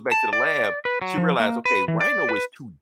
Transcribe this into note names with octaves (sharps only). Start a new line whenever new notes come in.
A5
D5
B4
F#3
F3
A#3
B4
E3
D5
B4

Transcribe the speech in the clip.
back to the lab, she realized, okay, Rhino is too